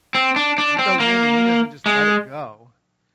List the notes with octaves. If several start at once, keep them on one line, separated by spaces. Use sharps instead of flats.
C4
D4
D4
C4
A#3
G#3